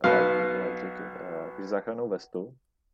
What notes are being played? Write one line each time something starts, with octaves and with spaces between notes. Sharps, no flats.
B1 B2 B3 F5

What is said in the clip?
life, life jacket, uh, jakože záchrannou vestu